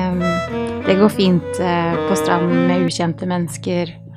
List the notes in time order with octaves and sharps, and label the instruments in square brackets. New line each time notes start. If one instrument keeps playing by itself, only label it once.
[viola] E5
A#3
D4
B3
B4
D#3
C4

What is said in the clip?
Det går fint eh, på stranden med ukjente mennesker,